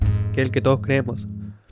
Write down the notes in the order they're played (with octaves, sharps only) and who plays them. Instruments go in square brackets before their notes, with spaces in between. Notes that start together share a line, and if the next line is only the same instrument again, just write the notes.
[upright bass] F2 G#2